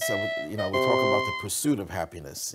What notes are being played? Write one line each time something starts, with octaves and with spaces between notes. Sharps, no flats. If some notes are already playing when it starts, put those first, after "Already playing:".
E5
D#5
C3 C6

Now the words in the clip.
So, you know, we talk about the pursuit of happiness.